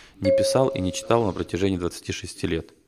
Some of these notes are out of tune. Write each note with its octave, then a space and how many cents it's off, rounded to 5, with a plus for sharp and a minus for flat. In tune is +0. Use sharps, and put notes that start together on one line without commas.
C#5 -40